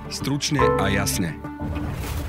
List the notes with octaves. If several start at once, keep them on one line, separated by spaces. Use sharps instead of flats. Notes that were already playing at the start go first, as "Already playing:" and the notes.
C#2 C#3 C4 A4 B4 C6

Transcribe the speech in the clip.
Stručne a jasne.